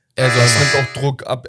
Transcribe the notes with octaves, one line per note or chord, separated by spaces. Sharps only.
E4 F#4 G#4 D5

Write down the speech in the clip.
Er soll das machen. nimmt auch Druck ab.